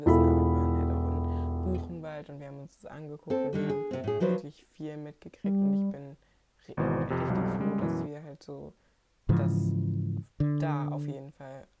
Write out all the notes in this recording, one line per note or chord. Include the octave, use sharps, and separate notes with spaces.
E1 E4 F4 A4 B5
C4 A4
D3 D#3 G3
G#4
C3 C4
A2 G#4
D#3 F3 F#3 B4 C5
G3
G#1 G#2 B2 E3 C5
F2 C3
B1 F2 F#3 G3
C#3 G3 G#3
F#2 B2 E3
G#2 C#3 E3 F3
D3